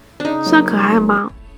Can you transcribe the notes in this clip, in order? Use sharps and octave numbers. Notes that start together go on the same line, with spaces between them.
C#3 D4 D#4
F#3 A#3
C#3
F#3 A#3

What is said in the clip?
算可爱吗？